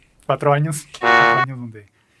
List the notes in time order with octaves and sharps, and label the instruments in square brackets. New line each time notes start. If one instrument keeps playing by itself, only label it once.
[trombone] A#2 [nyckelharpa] F#4